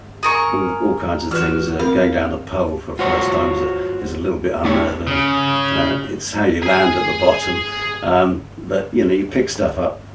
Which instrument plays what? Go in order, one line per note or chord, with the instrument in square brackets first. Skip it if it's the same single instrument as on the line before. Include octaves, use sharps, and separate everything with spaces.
[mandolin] G#4 A#4 C#6
[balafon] E3 F4 B4 [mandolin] F#4 F6
[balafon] C4 A#4 B5 [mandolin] F5
[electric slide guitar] F4 F#4 C5 C#5
A3 D4 E4 G4 C#5
[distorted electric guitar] C#3
G#4 G#5